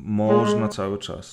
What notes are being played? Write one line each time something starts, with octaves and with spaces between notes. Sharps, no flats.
G#3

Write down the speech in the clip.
Można cały czas.